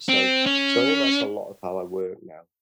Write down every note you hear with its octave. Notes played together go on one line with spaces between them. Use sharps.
C4
C#4